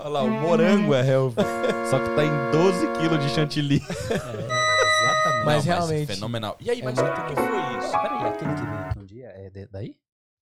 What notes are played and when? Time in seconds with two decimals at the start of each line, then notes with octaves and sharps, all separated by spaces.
0.20 A3
0.61 G#3
1.41 A#3 F4 C#5 F5
4.51 D#5 B6
6.97 E4 F#4 A#4 B4 D5 D#5
7.37 A#3 C4 F#4 A4 B4
7.92 E5 F#5 G#5 C#6 D6
8.22 D#4 E4 G#4
8.45 F#2 D3